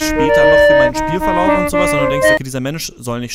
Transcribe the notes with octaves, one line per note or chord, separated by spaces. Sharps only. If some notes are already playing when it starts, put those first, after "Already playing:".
Already playing: D#4
A#4
D5
D#4
D#4
D#4
D#4
D4
D4
C5
D#4 D#5